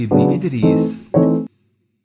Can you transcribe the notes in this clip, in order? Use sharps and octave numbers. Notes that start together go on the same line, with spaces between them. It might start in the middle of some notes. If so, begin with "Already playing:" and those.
C#3 F#3 B3 D4
E3 A3 C4 D#4
E3 A3 C4 D#4 C#5